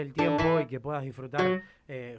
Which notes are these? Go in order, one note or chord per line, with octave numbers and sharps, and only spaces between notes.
D3 D4
E3 E4
F#3 F#4